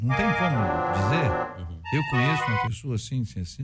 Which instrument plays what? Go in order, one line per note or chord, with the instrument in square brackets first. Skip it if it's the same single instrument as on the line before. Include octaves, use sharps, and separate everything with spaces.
[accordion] A#4 D#5 F5 G#5 D6
E2 A#2 F#3 C4 D4
A5 A#5
F#4 D#5 A5 B5 C#6 D#6
B4 F#5 B5 C6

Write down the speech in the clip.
Não tem como dizer? Eu conheço uma pessoa assim, assim, assim.